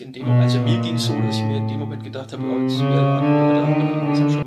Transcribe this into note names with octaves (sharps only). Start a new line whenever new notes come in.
B2
A#2
A2
C3
C#3
D3
D#3
D3